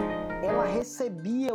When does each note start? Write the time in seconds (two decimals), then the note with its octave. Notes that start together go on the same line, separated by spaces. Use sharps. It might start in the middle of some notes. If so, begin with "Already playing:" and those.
Already playing: F3 G#3 D#4
0.10 D#5
0.30 A#4
0.47 D3 F3 G#3 D#4 G#4
0.63 G4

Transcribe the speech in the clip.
Ela recebia